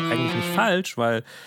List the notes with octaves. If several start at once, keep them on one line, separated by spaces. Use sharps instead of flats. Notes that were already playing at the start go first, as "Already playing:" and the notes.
Already playing: E3
F3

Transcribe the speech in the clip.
eigentlich nicht falsch, weil